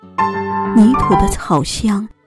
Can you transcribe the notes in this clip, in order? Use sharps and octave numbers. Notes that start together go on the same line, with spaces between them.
G2 A5 C6
G2
G3
G2
G2
D3 D6
C6
G3 G5 B5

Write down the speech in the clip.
泥土的草香。